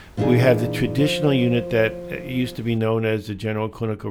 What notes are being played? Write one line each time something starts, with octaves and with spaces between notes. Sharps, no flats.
A#2 E3 D4 D#4 G#4
F3